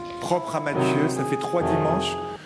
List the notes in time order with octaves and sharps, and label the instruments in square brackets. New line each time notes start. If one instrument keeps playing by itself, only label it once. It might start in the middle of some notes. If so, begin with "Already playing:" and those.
Already playing: [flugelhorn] F4
E4
[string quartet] C3 D#3 F#3
[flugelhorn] G#4
[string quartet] F2 C3 D#3 F#3 A3 [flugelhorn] G#4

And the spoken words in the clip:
propres à Matthieu. Ça fait trois dimanches